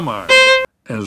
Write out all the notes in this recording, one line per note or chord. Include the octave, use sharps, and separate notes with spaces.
C5